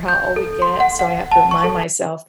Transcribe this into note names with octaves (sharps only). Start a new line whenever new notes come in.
G6
A4
C6
F#5
F#5
A5
C#6
A4